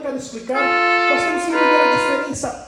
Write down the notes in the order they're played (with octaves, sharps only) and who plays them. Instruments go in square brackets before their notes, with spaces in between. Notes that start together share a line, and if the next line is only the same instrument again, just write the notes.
[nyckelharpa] F4 [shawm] A4
[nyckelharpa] D#4 B4 [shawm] F4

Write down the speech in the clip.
quero explicar, nós temos que entender a diferença